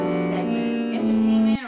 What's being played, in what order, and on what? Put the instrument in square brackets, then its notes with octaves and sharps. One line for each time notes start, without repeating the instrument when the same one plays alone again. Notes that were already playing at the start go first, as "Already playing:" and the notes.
Already playing: [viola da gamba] F3 [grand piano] G3 B3 D4 F#4 A4
[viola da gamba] A#3
[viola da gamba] A3 [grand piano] B3 E4 G#4 C5